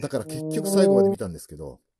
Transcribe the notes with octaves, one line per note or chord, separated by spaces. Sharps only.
D#3
G3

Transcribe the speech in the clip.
だから結局最後まで見たんですけど、